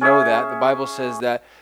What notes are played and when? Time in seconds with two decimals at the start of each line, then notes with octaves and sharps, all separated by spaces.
0.01 C#4 G#4 C#5 E5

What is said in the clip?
know that. The Bible says that